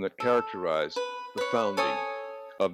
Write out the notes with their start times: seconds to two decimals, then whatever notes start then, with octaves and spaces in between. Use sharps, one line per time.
0.20 A4
0.96 B4
1.37 B4 C#5
1.77 A4 C#5 G#5 D#6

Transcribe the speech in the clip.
that characterize the founding of